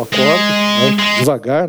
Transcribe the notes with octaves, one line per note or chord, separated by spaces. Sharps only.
G#3
G#3